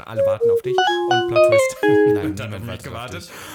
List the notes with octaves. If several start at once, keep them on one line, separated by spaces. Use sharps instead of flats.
C#5
A#4
F#4
F#5
F4 G#5
F#5
D#5
C#5
C5
D#4 G#4
D#4